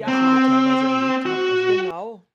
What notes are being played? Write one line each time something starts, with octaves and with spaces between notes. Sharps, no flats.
C4
F#4